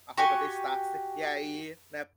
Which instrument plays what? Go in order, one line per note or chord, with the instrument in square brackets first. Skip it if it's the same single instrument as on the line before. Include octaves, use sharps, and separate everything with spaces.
[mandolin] F#4 G4 G#5 C#6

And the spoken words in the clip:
arroba TheStarcer. E aí, né,